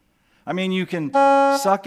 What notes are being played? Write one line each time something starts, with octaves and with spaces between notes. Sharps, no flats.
C#4